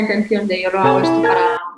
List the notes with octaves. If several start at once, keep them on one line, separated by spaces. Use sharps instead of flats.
C3 A4 C#5 G#5 E7
E4
A#4 A5 G#6